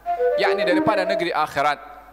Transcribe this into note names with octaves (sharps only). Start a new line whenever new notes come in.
F5
B4
D5
G4
D#5
D#4
D#5
E5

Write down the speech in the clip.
Yakni daripada negeri akhirat.